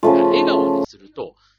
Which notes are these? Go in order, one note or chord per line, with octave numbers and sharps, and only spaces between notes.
C#3 F3 A3 F4